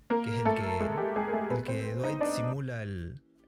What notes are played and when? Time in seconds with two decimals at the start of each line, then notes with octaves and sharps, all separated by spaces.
0.10 A#3 A#4
0.45 A3 A4
0.80 G#3 G#4
0.97 G4
1.16 G#3 G#4
1.28 A#4
1.32 A3 A4
1.50 B3 B4
1.68 C4 C5
2.04 D#4 D#5
2.21 D4 D5